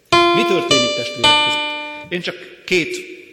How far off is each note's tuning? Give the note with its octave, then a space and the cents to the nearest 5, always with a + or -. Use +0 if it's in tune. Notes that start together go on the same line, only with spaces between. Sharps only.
F4 -20
D5 +10
D4 +25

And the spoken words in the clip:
Mi történik testvérek között? Én csak két